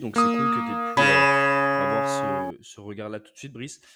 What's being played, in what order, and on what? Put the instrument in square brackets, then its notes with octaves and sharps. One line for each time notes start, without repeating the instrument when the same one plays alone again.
[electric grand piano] A#3 D#6
[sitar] C#3 [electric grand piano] B5